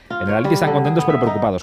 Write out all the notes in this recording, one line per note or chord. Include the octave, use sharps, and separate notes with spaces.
F4
C#5
G3
D3
G#4
B3
E5
D#4